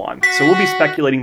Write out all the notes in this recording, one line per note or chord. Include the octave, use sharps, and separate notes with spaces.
F#4 B6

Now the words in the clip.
on. So we'll be speculating